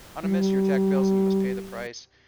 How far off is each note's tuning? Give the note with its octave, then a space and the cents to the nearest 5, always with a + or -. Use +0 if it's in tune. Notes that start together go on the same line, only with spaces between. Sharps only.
G3 -25